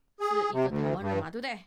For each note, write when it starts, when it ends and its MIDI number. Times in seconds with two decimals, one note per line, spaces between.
0.20 0.50 68
0.52 0.66 48
0.67 0.94 38
1.00 1.19 43